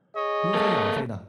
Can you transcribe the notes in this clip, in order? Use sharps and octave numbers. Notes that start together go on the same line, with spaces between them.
G#4 C#5 D#5
A#3 A4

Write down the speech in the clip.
如何养肺呢？